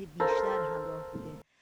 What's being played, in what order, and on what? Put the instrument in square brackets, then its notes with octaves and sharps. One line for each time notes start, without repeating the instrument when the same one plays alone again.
[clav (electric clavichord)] A4 A#4 C5 F5